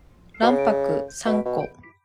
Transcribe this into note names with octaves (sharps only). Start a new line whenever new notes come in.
B2
C#3
B2
B2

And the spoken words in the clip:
卵白3個、